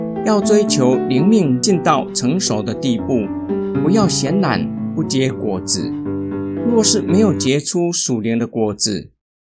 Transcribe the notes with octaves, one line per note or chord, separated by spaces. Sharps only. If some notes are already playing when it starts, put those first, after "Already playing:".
Already playing: E3 A3
G4
A3
D3
F#4
F#3
B2
G4
G3
B2
F#4
E3
F#2
D4
G3
C#3
C#3
E3
A2
A2
F#3
G2
D4
D3
G2
G2
E3
G2
G2